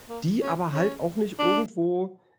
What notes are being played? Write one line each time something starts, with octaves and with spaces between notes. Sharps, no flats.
A#3
C#4
C#4
D4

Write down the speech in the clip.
die aber halt auch nicht irgendwo